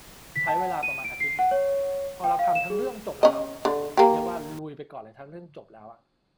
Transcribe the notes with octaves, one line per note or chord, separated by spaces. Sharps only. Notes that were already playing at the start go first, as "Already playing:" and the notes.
B6
A5
F#5
D#7
D7
C7
F#5
C#5
G5
F5
E7
G#4
C#4 D#5
D3
A#3 G4